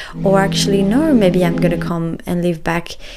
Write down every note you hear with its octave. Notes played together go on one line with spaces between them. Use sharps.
E2 E3 G#3 C4 A#4
G#4
G4
G#4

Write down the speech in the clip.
Or actually, no, maybe I'm going to come and live back